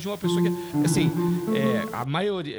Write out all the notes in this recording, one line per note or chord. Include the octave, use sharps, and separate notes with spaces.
F3
D3
E3
D3
E3
F3
A3
A3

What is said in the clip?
de uma pessoa que. Assim, é, a maioria.